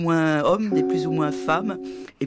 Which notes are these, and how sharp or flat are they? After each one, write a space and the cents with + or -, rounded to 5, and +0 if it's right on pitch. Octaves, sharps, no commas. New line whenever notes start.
C#4 -35 F#4 +0